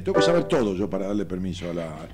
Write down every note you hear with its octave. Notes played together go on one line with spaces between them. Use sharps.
D4 G4 B4 D5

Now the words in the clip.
Tengo que saber todo yo para darle permiso a la...